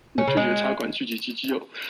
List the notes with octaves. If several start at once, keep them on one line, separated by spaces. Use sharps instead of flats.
C#4
C#3
G#3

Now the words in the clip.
拒绝插管、拒绝急救，